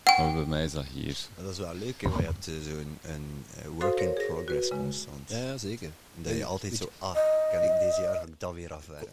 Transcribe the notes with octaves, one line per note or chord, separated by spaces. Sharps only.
F#5 G5
F#4 A4 C5 F5 C6 D#6
A#4 C#5
G#4 A#6
F#4 B4
C#3 G#3
D#5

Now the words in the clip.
maar bij mij is dat hier. Maar dat is wel leuk, hè. want je hebt eh, zo'n een, eh, work in progress constant. Ja, ja zeker. En dat je altijd zo, ah, kan ik deze jaar ga ik dat weer afwerken.